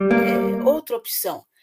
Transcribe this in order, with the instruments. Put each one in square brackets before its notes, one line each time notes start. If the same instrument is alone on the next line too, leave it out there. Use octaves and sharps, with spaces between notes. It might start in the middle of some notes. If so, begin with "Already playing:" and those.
Already playing: [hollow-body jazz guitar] G3
A#3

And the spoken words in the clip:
é, outra opção.